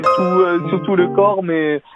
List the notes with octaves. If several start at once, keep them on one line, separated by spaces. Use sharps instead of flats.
C5 D#6
D3 E3
C#3 A#3 G4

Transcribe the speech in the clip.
sur, tout, euh, sur tout le corps, mais